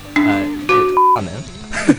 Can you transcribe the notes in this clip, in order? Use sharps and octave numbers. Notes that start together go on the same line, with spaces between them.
D4
F#4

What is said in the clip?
あ、で、あね